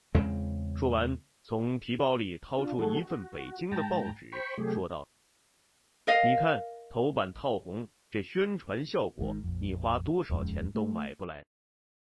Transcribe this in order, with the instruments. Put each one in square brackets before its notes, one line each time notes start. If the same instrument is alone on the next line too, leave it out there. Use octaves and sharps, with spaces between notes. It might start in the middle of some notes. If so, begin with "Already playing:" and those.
[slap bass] E2 C#3 G#3 C4
[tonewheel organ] D4 F4
D#3 F#3 A3 F#4 G#4 A4
F#4
G#2 G5 A5 A#5
C5 G5 B5 C#6
C3 F#3 A3 G4 G#4
[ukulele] A#4 D#5 F5
[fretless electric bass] G#1 G#2 D#3
A#1 F2
D#1 F2 G#2 C#3
A3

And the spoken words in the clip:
说完，从皮包里掏出一份北京的报纸，说道：“你看头版套红，这宣传效果。”你花多少钱都买不来。